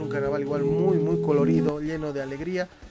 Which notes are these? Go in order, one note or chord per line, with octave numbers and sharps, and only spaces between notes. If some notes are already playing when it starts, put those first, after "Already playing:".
Already playing: B2 G#3 C#4 G#4
E3 B3 E4 G#4
E3 B3 G#4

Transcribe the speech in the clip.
un carnaval igual muy, muy colorido, lleno de alegría.